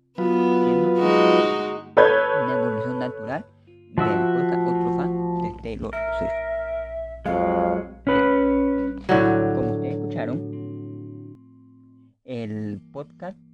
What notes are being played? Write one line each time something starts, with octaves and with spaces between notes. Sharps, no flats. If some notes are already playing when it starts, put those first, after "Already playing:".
F#3 B3 F4 B4
G#3 D#4 F#4
A4 B4 C#5 G6 G#6
F3 F#4 E5 E6
A#4 E5
F2 F#3 G#3 F5
C#4 B4
A2 D3 F#3